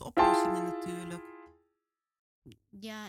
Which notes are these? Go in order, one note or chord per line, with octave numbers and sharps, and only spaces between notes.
E4 F4 G#4 G5 A5 C6